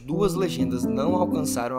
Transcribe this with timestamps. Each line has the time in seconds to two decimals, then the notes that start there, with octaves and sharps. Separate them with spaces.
0.12 E3
0.35 B3
0.59 F2
0.83 A3
1.07 G2
1.31 C4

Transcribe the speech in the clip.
duas legendas não alcançaram